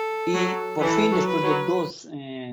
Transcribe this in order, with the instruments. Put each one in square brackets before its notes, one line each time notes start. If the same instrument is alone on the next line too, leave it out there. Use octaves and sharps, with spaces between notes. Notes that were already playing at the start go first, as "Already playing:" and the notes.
Already playing: [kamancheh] A4
[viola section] F#3
[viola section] E3 [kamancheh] A4
[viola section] F#3
[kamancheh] B4
[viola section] F#3